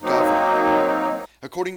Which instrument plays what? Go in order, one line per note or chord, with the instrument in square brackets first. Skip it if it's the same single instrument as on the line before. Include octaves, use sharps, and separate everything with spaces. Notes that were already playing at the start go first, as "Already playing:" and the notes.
[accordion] F#3 A#3 C4 D#4